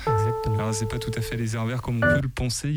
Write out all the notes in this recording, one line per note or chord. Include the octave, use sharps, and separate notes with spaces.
A4
G1 E2 D5 F#6